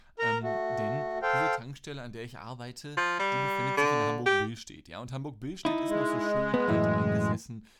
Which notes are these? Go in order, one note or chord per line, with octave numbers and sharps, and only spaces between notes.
A#4 A#5
A3 F#4
A4 C5 F5 G5
F3
G3
D3
G4
D#4 E4
G#3
B3
F#2 A2 E3